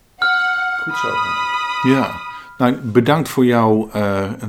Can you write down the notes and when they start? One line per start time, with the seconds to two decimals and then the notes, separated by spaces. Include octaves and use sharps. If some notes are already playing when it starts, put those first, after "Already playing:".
0.22 F#5 F6
0.92 B5 D#6